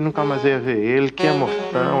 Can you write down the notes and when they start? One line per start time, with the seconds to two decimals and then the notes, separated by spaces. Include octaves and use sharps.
0.15 G#3
1.19 F#3
1.46 G#3
1.59 F#3
1.72 F3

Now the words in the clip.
nunca mais ia ver ele, que emoção,